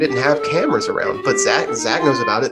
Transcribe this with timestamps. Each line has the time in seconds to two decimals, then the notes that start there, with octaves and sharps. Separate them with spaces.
0.06 G4
0.23 G#4
0.32 A#4
0.38 A4
1.02 G4
1.13 F#4
1.22 G4
1.66 A4
1.77 D#4
1.87 E4
1.98 F4